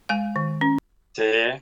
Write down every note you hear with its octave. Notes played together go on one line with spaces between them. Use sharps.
G#3 F5 G#5
D#3
C#4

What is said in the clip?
Sí,